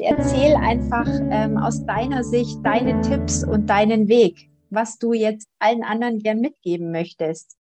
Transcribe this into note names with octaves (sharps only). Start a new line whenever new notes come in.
D4
C#2 B2 C#4
D4
D2 D3 C#4
D2 D3
C#4
B3
E2 D3 A3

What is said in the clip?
Erzähl einfach ähm, aus deiner Sicht deine Tipps und deinen Weg, was du jetzt allen anderen gern mitgeben möchtest.